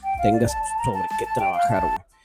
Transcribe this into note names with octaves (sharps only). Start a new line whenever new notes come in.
G5
F5
D5
A5
A5
A#5
A5
A5
A5
G5
F5
A5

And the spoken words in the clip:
tengas sobre qué trabajar, güey.